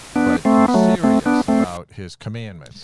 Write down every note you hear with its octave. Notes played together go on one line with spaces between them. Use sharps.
B3 D4
A3 C4
B3
F#3 A3
A3 C4
B3 D4
A3 C4